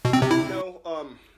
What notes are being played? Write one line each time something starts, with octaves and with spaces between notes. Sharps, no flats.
B2
C4
C3
E4